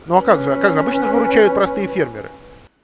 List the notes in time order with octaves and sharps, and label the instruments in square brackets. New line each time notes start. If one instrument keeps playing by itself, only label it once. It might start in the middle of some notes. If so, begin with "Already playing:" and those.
[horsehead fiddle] C#4 B4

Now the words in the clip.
Ну а как же? А как же? Обычно же выручают простые фермеры.